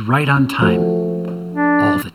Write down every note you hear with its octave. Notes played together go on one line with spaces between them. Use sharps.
C#4
F3 A3 F#4
D4